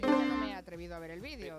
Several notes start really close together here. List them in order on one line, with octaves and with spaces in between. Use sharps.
C4 D4 C5